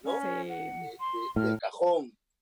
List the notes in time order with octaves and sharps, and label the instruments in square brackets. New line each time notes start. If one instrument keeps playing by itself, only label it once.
[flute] C#4
F#5
C6
[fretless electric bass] A2 [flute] F6